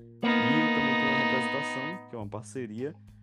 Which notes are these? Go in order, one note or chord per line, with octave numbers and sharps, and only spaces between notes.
A#3 B3 D#4